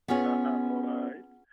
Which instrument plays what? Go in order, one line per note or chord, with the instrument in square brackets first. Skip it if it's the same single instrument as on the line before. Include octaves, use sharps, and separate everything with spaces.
[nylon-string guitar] B3 C#4 F4 G#4 C#5